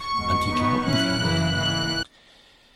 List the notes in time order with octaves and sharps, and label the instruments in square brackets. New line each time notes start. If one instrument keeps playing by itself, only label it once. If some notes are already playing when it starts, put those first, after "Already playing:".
Already playing: [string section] C#6
E2 B2 G#3
D#3 F#3 B3 D#4
A#2 F#3 C#4 E4 F#6
F#2 C#3 E3 A#3 E4
G#2 E3 A#3 E4 F#6